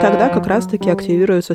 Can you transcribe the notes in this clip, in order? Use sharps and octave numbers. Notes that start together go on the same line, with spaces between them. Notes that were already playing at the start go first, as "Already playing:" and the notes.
Already playing: F3
F#3
F3
F#3
G3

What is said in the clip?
тогда как раз-таки активируется